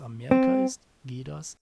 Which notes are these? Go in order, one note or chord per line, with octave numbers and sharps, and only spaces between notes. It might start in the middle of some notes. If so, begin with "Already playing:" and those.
C4